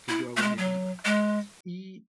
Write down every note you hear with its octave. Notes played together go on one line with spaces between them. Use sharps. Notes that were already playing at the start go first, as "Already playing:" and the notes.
E4
A3
G#3
F#3
G#3